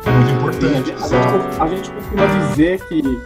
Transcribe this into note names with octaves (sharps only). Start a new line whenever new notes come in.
B2 G#3 C4 D#4 F#4
C#3 F#3 B3 E4 G4
G2 D#3 G3 A#3 D4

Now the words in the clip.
Muito Sim, a, importante, gente, a, gente, exato. cos- a gente costuma dizer que,